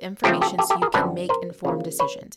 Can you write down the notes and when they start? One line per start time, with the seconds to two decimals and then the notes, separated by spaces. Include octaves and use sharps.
0.24 C#3 F3 A3 C4 G4 A4
0.41 G4 A4
0.58 G4 A4
0.70 G4 A4
0.82 G#4 A#4
0.94 F#2 D3 F#3 A3 C4 A4 B4
1.29 A#4 C5
1.65 C#3 F3 A#3
1.99 B4 C#5